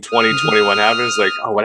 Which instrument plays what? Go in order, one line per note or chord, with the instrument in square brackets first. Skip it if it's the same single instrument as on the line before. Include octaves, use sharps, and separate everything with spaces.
[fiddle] D#6 F6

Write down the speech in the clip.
2021 happened is like, oh, what